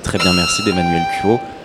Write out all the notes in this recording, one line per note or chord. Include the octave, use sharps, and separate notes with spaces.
E6 F6
G5